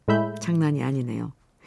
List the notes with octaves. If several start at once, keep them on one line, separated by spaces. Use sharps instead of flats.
A2 G#3 A3 E5 B5 G6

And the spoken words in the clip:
장난이 아니네요.